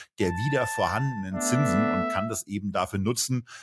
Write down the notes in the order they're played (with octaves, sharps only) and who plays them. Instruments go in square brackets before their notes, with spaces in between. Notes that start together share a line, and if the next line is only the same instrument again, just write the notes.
[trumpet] A5
[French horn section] A3 B3 [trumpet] D4 [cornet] E5